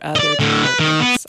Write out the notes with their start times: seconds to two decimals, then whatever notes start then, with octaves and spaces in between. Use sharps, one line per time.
0.16 D5 D#5
0.40 A2 D3
0.63 B4
0.80 D#3
1.00 B3